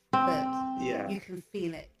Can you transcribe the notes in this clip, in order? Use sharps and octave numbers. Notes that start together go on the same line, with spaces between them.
C4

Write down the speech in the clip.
but yeah, you can feel it.